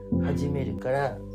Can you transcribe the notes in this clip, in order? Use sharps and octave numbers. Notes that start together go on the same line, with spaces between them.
F2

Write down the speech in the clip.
始めるから、